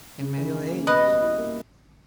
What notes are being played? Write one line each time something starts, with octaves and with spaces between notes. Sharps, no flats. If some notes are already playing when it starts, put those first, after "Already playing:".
C#3
E3
C#4
A#3
B2 B4 D#5
G3
E4
A#3